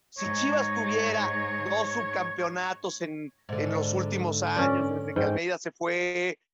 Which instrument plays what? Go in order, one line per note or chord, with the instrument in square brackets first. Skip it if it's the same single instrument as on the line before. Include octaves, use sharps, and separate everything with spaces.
[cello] G#2 D#4 [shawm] C#5
[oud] G#2 D3
[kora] C#4 D5
G#2 D#5 G5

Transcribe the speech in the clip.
Si Chivas tuviera dos subcampeonatos en, en los últimos años, desde que Almeida se fue,